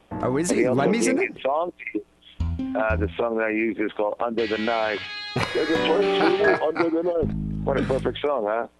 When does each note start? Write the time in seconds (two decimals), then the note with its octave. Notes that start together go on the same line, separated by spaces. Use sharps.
0.11 B1 A#2
0.76 F#3 B3 G#4
2.40 E2
2.59 C4
2.90 E2
4.39 F#2 C#4
5.05 G#4
5.75 F#3 B3 D4
6.03 F2 C#3 G4
6.40 D#3 E5 G#6
7.23 G#1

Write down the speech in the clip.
Oh, is he? Lemmy's in it? song to use. Uh, the song that I used is called Under the Knife. There's a place for you under the knife. What a perfect song, huh?